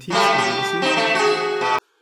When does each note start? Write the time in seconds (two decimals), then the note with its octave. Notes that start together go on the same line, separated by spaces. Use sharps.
0.10 F#3 G3 A3
0.38 G4
0.82 C4 D#4
0.97 A3
1.15 F#4 G#4
1.61 B2